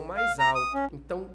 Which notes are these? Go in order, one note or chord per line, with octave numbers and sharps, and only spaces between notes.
F5
A#5
D#6
C#4